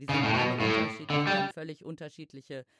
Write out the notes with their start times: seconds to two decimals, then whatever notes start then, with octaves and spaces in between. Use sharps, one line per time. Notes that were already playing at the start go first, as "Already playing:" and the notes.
0.09 C#3
0.23 A2
0.34 B2
0.60 A2
1.10 D3
1.27 G3